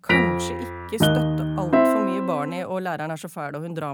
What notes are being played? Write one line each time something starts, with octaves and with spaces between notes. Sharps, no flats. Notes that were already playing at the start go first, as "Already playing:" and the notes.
F2 A#6 B6 D7 F7
D#2 D#3 D#5 F#6 G7
C4 E4 E5